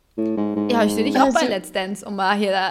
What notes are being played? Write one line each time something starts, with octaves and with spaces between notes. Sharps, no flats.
A2
G#2
G#2